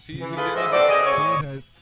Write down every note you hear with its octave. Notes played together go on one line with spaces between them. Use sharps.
E3
A3 F4 G#4 B4
G#2 C#3 E3 C4 D#5 E5
C4 F#4 G4 A4 D5
G#4 D#5
C#5